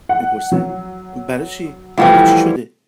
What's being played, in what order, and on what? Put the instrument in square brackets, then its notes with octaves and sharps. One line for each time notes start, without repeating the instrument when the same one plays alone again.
[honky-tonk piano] F#5
F#3
[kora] E3 F3 G3 [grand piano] A3 E4 F4 [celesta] F#5 G5